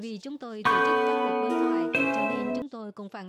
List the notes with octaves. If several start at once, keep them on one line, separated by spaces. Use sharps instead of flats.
B3 C#4 A4 B5 C#6 G6
E4 A#4
C#3 C#4 C5 E5
D2 G#2 B3